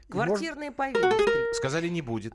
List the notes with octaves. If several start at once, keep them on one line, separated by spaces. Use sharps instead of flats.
A#4
F#4
A4
G#4
A#4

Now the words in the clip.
Квартирная повинность 3. Сказали, не будет.